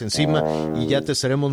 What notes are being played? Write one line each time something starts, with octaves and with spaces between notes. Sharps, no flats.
D#2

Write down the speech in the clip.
encima y ya te estaremos